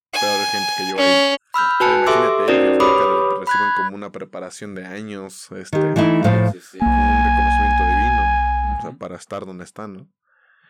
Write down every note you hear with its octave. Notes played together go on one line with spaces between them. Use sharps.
G#5
C#4
B5 E6 F6 G6
F#4 B4 G#5 A5 F#6 C#7
G4 A4 E5 C6 D6 E6
C#4 D#4 F#4 A#4 C5 D5
G4 B4 C#5 B5 D6 D#6
B5 F#6 G#6
D#3 G4
E3 A3 D#4 E4
A2 F3 C5 F5
B1 A#3 G#5